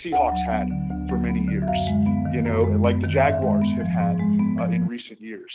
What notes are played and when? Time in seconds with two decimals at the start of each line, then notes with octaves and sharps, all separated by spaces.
0.12 D2 F#5
0.32 F#3
0.52 B3
0.71 D3
0.90 D2
1.10 F#3
1.29 B3
1.48 D3
1.62 E5
1.68 F#2 F5
1.87 G#3
2.06 B3
2.25 D#3
2.45 F#2
2.64 G#3
2.84 B3
3.03 D#3
3.23 G#2 E5
3.42 G#3
3.62 B3
3.81 F3
4.00 G#2
4.20 G#3
4.39 B3
4.58 F3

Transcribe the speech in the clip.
Seahawks had for many years, you know, like the Jaguars have had uh, in recent years.